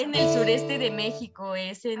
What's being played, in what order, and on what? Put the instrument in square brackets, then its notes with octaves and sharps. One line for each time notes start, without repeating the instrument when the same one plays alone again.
[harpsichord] D3 E4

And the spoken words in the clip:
En el sureste de México, es en.